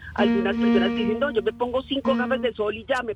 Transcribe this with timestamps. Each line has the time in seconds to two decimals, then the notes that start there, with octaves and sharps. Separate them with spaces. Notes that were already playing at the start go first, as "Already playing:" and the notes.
0.19 A#3
0.56 A#3
2.05 A#3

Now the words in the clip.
algunas personas que dicen, no, yo me pongo cinco gafas de sol y ya me